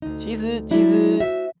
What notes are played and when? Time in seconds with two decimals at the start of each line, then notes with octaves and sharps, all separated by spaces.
0.02 D2 D#4
0.71 F#3 D4 E4
1.20 F#4 C5 E5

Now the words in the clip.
其实其实。